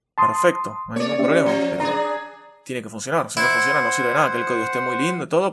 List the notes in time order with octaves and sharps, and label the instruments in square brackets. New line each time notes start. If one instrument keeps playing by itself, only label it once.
[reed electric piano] A5 C6 D#6
[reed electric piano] A#3 [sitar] C#5 D5
[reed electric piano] C#4 G4 E5
[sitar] F3
[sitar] D4 G#4 [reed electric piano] A#5
[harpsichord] E4 [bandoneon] C5 F#5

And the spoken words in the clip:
perfecto, no hay ningún problema, pero tiene que funcionar. Si no funciona, no sirve de nada que el código esté muy lindo y todo,